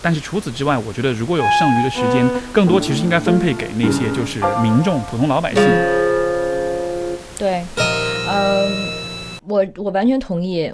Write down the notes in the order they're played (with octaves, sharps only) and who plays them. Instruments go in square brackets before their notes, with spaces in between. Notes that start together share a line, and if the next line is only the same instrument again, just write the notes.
[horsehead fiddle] G#5
B3
[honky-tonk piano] A2 D4
A3 F4
G2 C#3
C5 F5 A5 D6
[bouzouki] C#3 F3
[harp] D#1 F3 D7 [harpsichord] A#4 D#5 [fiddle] E6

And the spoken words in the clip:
但是除此之外，我觉得如果有剩余的时间，更多其实应该分配给那些就是民众、普通老百姓。嗯对，嗯，我我完全同意。